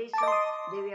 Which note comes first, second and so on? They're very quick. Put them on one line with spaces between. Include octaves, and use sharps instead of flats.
A5 D6 D#5 C6 D#6